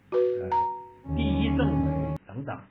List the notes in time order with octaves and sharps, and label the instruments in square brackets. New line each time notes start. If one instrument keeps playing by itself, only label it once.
[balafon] F#4 B4
A#5
[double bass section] D#2 D3 C#4